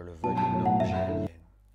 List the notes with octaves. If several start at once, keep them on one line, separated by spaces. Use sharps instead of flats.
B1 A5
A5
A2 F#3
F#5
F#2 E5
D3 A3 E4 A4